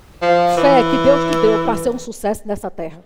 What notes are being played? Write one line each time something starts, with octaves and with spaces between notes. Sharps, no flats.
F3
E3